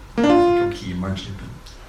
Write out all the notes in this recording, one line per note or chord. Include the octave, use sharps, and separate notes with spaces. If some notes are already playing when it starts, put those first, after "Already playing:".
A#3
D4
F4